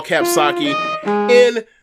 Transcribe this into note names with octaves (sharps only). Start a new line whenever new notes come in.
F4
D#5
G#3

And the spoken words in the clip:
cap Saki, and